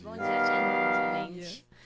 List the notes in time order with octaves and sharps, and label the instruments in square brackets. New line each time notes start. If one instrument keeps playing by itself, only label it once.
[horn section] D#3 G3 B3 F5